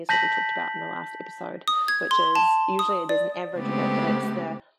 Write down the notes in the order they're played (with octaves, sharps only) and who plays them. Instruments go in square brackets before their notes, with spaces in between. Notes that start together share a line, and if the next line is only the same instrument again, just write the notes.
[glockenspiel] A5 G6 A#6 B6 F#7
[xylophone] D#6
G#6
C6
A5
D#6
D5
[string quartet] C#3 G#3 A3 B3 C4 G4